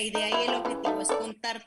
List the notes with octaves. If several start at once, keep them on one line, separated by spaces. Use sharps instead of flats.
D#4
F#3 E4
F3 A3 G4
C#3 E3
A3 D#4 F5
A4 C#5 D5